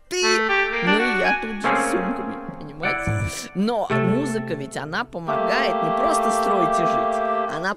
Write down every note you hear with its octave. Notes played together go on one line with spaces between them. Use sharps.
A3
G4
A#3
D4
F#4
G#5
A3 A#3 C4 C#4 G#4
E4 D5 F#5
C3 A3 A4
A3 A#3 G4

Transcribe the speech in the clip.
ты. Ну и я тут же с сумками, понимаете? Но музыка ведь, она помогает не просто строить и жить, она